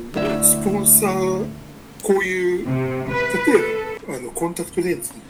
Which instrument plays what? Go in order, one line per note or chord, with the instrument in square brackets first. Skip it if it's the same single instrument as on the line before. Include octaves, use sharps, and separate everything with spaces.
[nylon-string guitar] D2 E4 E5
[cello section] C3
B4
A4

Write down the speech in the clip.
スポンサー、こういう、例えば、あの、コンタクトレンズ